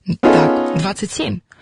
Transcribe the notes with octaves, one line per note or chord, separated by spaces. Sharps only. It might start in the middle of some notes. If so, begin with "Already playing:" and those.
B3 C#4 D#4 F4 G#4 A4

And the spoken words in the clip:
Так, 27.